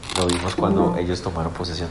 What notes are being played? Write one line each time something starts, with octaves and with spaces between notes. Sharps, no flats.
F3
G3
F3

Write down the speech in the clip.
Lo vimos cuando ellos tomaron posesión.